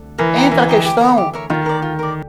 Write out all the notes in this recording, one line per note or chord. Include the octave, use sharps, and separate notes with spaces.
E3 A#4
D#5 G5 A#5
E3 A#4
D#5 G5 A#5
G4
A#4 C#5 E5
G4
A#4 C#5 E5
D#3 F4
A#4 D5
F4
A#4 D5